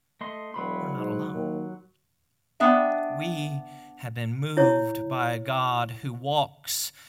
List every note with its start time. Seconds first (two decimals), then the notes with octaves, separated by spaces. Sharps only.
0.21 A3 D#5 C6
0.54 E1 F#3 B5 C6
0.95 G#2
1.34 D#2
2.60 B3 D4 E5 G5
4.57 E4 C#5